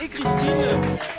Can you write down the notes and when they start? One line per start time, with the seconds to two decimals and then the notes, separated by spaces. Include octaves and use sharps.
0.25 D#2 C#3 F#3 F#5 B5
0.47 G#4 C#5
0.59 G#4
0.70 F#1 F#2 D#3 F#3 B3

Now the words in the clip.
et Christine. Merci